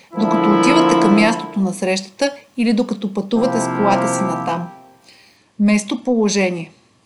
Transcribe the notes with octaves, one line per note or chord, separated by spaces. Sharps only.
D3 F3 A#3 E4
C3 F3 A#3 E4 G4